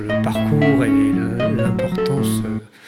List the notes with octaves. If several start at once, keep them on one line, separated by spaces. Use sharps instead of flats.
A2 D#5
A2 E5
C#4 E5
C#4
F#3
A2 D#5
C#5
F#3
C5
F#3
A4
A2
A2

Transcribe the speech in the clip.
le parcours et l'importance euh,